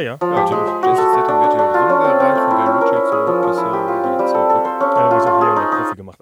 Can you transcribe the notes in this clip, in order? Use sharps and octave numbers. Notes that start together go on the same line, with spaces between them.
F3
G4
G#3
G#3
F#4
A4
A3
D4
D4
D4
F4
C#4
C4
C4
A3
E4
C#4
A#4
E4
G#4
F3
F3
E4
G4
F4
C4
G3
A4
A4
C5
C#4
A3
F4
F4
G#4
D#4
D#4